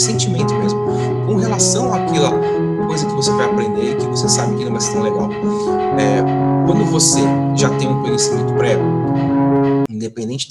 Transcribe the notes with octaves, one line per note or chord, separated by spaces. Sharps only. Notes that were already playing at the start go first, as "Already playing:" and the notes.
Already playing: B2
B2
G#3
G#3
B2
B2
F#3
F#3
F#4
E3
G#4
E3
G#3
G#3
G#3
G#3
G#4
B2
G#3
G#3
G#3
G#3
G#3
G#3
F#4
C#3
F#4
C#3
E3
E3
C#3
C#3
G#3
G#3
G#4
B2
G#4
E3
C#3
C#3
G#4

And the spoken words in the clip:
sentimento mesmo, com relação àquela coisa que você vai aprender e que você sabe que não vai ser tão legal. É, quando você já tem um conhecimento prévio, independente